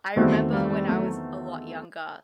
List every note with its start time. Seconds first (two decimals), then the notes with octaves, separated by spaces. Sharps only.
0.16 E2 D#3 G3 A3 B3 C4 F#4
0.52 G3
0.70 G3
0.89 F#3 A3